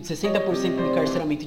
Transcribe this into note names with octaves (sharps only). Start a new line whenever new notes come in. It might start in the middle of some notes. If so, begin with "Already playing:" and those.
G3 C#5 D#5
C3
C3 C5 D5
E3